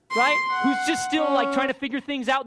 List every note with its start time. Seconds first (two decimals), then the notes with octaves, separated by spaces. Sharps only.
0.11 C6
0.50 F#5
1.17 C#4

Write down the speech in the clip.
Right? Who's just still like trying to figure things out?